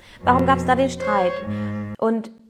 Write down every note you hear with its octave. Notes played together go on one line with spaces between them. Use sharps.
F2 B2
C5 C#5
G#2